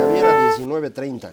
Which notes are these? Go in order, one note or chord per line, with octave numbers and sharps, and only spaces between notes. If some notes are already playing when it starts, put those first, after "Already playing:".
Already playing: F2 D3 A3
A4